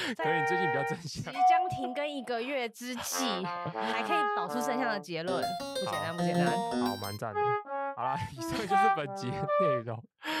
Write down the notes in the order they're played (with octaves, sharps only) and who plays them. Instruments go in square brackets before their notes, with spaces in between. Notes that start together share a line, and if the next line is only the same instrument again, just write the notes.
[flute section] A#4 G5
[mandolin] E4 F#5 C6 D6
[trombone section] F2
F3
A2
G#4
D3
[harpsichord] C3
F5
C#4
C5
D#5
F3
F3
A#3
B2
G5
C6
[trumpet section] G#4
C#4
A5
E4
G4
G3
D5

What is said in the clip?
可是你最近比较正向。即将停更一个月之际，还可以导出正向的结论，不简单，不简单。好，蛮赞的。好啦，以上就是本集的内容。